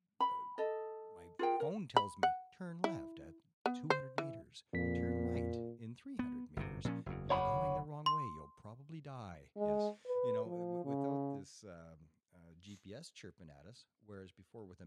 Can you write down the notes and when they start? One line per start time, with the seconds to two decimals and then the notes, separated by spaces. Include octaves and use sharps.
0.20 B5
0.58 A4 D#5
1.39 F4 G#4 A#4 G5
1.60 A#4
1.96 B5
2.23 F#5
2.84 E4
3.66 B3
3.90 C5
4.18 E3
4.74 F2 A#2 B6
6.19 B3
6.56 G1 F#2 C3
6.85 A#2 F3 C#4
7.06 F#1 E2
7.30 C#5 F#5 B5
8.06 C6
9.57 G#3
10.07 B4
10.45 F3
10.84 C#3